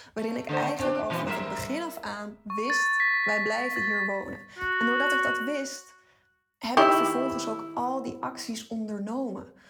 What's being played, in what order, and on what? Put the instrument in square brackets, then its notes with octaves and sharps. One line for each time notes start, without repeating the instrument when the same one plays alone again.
[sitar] A3
D3 A3 C5
C4 D4
A#2 E3 C4
G3 A#4 E5
[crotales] C#6
A6
B6
B6
A6
[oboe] F#4
[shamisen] D#3 G4 [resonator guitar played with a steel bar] E4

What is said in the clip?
Waarin ik eigenlijk al vanaf het begin af aan wist, wij blijven hier wonen. En doordat ik dat wist, heb ik vervolgens ook al die acties ondernomen.